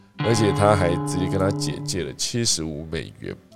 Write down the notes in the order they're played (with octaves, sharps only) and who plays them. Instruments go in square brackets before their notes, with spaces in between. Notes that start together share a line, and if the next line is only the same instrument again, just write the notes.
[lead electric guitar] D3 G#4